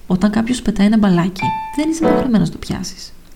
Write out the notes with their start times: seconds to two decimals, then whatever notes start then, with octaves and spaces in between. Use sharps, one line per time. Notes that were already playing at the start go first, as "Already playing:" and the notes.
1.39 A5 D7
2.01 D#3 F#3 A3 B3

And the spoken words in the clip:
Όταν κάποιος πετάει ένα μπαλάκι, δεν είσαι υποχρεωμένος να το πιάσεις.